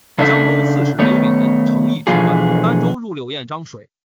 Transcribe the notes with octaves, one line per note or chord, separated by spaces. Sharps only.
C#3 D4 D#4 A4 E5
D#3 A3 B3 C#5
B2 D3 E3 F3 F4 G#4